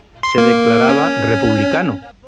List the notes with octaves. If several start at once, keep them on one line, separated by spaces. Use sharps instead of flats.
C6
A#3
C#4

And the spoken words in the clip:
se declaraba republicano.